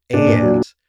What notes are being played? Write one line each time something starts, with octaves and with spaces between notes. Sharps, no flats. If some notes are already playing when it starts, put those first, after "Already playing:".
A#2 D4
A#2
F#3